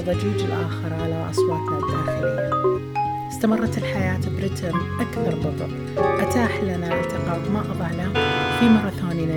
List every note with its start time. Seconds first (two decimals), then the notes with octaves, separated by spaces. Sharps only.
0.18 G4
1.37 F#4
1.51 A#5
1.68 D#6
1.83 C#6
1.95 D#6
2.08 D#5
2.23 C5
2.38 D5
2.52 D#6
2.64 F#4
2.96 G#5
3.52 F4 B4
3.82 C5
3.99 F#2 B2 D3 A#3
4.72 F#3 C6 D6 G#6
5.16 B2 E3 A3 G#4 A#4 F5
5.97 F3 G4 G#4 C#5 D5
6.91 E3 A3 C5 A#5 B6
8.16 B2 D3 A#3 B3 E4 A4 F7